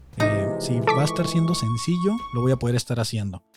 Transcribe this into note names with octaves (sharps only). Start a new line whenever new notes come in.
C3 E3 F3 G#3 D#4
A4 C#6 D6 B6